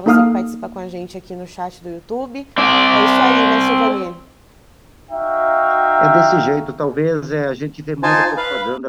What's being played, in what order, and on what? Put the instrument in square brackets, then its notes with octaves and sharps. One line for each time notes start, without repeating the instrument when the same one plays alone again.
[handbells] A#3 D#4 A4 F5 D#6 F6
[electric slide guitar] C4 D5
[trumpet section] D#4 F#4 E5 F5 G5
[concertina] D#4 F4 C5 G#5 A5
B4 F5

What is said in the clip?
você que participa com a gente aqui no chat do YouTube. É isso aí, né, Silvani? É desse jeito. Talvez é, a gente vê muita propaganda,